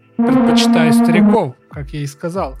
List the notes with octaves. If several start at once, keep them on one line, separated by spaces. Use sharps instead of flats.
A#3
C4
A#3
G#3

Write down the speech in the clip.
Предпочитаю стариков, как я и сказал.